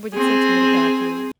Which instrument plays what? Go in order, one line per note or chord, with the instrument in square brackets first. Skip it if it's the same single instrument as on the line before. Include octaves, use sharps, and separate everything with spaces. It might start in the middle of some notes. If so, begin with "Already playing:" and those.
[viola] C4 G#4